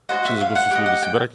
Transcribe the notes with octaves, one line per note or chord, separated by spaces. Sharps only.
F#4 A4 C5 D#5 F#5
E5
F5
F#5
G4 B4 D#5 F#5
F#5
G5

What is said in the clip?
через госуслуги собирать